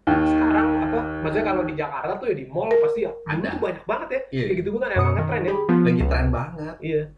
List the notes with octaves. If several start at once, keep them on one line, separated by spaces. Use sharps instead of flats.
D#2 D#3
A#4
F#2 B2 D#6 C#7
D#3
G4 G#4 B5
F3 B3 F4
C#2